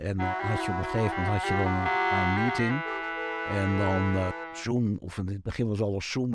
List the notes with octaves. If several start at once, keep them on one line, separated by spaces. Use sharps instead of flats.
F#3 E4 F#4
G3
F#3
F#3
F#3
G3
F#3
G3 F4 G4
F#3
F#3
G3
F#3
F3
E3
G4 A4
A4 B4
A4 B4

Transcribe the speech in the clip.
En dan had je op een gegeven moment had je dan een online meeting. En dan uh, Zoom, of in het begin was alles Zoom.